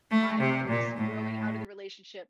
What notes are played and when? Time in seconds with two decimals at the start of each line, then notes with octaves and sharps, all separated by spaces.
0.11 A3
0.40 C3
0.68 A#2
0.97 A2